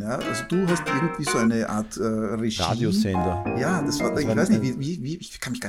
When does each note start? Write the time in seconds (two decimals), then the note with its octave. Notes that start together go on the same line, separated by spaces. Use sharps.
0.21 C#4 D#4 E4
0.52 A3
0.68 G2 A#2 D3 D#3
0.86 F#3 C4 A#4 C5
1.26 G#3 F#4 A#4 F#5
3.14 F4 D#5 F#5 G#5 C6
3.45 A1 A#3 G4 D#7
3.80 D3 A3
3.99 F#3 A#3 E4 D#5 C7
4.22 A2 G3